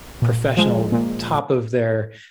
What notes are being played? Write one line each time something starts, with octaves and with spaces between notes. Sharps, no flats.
A#2
F3 G#3
A#2